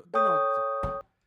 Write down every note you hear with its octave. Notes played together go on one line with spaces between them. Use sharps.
A4 C#5 G5 C#6 D#6 G6